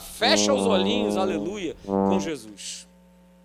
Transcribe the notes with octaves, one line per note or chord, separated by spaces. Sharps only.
G#2
G2
G#2
G2